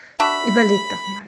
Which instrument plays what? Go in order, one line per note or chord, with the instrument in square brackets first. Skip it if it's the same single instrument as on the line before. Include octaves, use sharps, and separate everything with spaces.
[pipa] D4 F#4 E5 [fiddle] B5